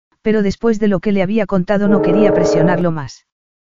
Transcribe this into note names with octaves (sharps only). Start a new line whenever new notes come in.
D#2 D3 D#4 G#4 A4